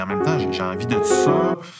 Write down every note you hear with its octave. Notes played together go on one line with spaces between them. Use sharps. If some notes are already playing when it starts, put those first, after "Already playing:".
G#4
F#2 F#4
F#2
F#2
G#3
A3 G#4
C4 F#4
F#3 E4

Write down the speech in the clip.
en même temps, j'ai envie de ça.